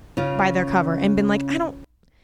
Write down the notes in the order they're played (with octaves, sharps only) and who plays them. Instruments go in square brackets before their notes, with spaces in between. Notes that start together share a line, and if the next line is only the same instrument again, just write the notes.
[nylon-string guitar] C#3 F4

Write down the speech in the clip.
by their cover and been like, I don't